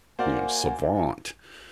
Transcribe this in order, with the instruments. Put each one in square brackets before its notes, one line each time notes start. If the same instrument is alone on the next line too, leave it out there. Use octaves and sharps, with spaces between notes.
[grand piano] A#3 A#4 [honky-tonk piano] F#4 [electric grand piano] C5 D5 [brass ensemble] G#5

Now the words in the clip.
you know savant